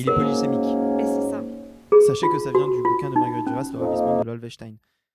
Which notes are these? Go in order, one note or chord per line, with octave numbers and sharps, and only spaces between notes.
G#2 F#3 A#3 C#4 A#4
G#4
F4
F#4
F4
D#4
C#4
F2 F3 A#3 D#4